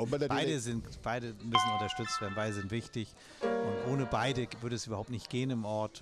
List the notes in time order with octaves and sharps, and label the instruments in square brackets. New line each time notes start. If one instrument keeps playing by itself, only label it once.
[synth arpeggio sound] F#5 [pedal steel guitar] C6
[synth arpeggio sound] E6 A6
[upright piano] G3 A#3 C#5